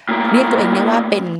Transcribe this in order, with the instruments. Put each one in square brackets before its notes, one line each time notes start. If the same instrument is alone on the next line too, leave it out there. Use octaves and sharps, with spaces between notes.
[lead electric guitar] A2 A#3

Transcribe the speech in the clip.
เรียกตัวเองได้ว่าเป็น